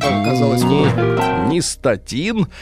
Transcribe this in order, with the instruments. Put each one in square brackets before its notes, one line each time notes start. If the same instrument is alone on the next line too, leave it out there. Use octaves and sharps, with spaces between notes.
[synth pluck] E5 G5 C#6 [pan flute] F5
[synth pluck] D#7
[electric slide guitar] F#2 [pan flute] A#5
[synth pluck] A#2 E3
[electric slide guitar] F4 G4 [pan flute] A#4
[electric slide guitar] F#3 C4 A5 [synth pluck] E5 G5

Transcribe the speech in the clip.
Как оказалось, художник. Не статин,